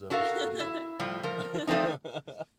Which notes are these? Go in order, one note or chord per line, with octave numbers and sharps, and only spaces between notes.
D4 F#4 A4 A#4 F5
E4
A2 F3 G3
F3 A#4
F3 A3 C4 D4 D#4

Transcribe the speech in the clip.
er bestimmt. Ja.